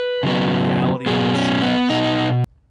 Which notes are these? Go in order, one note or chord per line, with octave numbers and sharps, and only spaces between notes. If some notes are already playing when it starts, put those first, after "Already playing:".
Already playing: B4
C#3 F#3 B3
B2 F#3 B3 G#4
C#4
B3
B2 B3 D#4